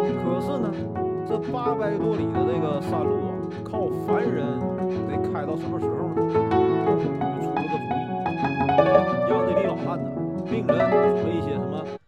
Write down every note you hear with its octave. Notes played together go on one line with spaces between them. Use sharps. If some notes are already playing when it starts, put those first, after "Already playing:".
Already playing: E3 F#3 G#4
B2
B2
F#3
E3
A2
A2 F#4
E3
E3 G#4
C#3
C#3 A4
E3
E3
A2
A2 F#4
E3
F#3
A2
F#4
A2 G#4
F#3
E3
A2
A2 F#4
E3
F#3 G#4
B2
B2
F#3
F#3 F#4
A2
A2 F#4
F#3
E3
A2
A2 G#4
E3
E3 A4
A2 A4
A2 F#4
E3
E3 G#4
C#3
C#3 F#5
E3
F#3 G#5
B2
B2 F#5
F#3
E3 G#5
C#3 G#5
C#3 G#5
F#5
E3 D5
C#5
F#3 D5
B2
B2 A4
C#5
F#3
D5
E3 E5
C#3
C#3
E3
F#3
B2
B2 D5
E5
F#3
G#4
F#3 G#4
A2
A2
F#3
F#3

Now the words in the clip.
可是呢，这八百多里的这个山路啊，靠凡人得开到什么时候呢？悟空啊就出了个主意，让这李老汉呢命人准备一些什么